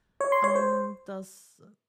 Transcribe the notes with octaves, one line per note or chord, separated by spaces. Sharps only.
C#5
C6
C#5
C5